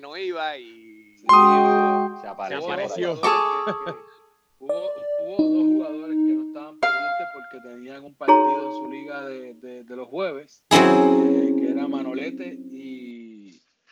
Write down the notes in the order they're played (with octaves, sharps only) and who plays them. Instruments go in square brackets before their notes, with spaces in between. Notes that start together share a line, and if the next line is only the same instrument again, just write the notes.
[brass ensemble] G#3 F#4 G5 [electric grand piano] C6 D#6
[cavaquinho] G#4 A4 C#6 D6
[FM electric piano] D5
D#4
[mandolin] F5
[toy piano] D#4 F#4 G#4 C#5 A#5 C6
[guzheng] F#3 C4 C#4 E4 G#4